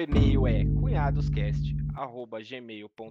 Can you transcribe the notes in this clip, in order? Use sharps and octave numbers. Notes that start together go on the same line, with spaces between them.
G#1 D2